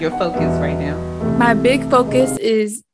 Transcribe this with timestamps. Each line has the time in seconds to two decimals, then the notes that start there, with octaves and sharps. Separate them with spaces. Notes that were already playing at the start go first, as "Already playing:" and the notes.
Already playing: D#3 G3 B3
0.12 F#5
0.34 E2 B2 G3 B3 E5
1.20 C2 C3 E3 A3
2.06 C2 C3 D#3 G#3 D#5
2.20 F5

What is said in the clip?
your focus right now? My big focus is